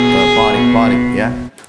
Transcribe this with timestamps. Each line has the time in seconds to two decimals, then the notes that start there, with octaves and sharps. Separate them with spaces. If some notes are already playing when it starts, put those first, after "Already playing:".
Already playing: B2 G#4
0.51 B2